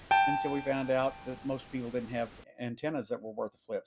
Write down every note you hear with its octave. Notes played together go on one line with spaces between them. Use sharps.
G5 A5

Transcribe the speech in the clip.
until we found out that most people didn't have antennas that were worth a flip.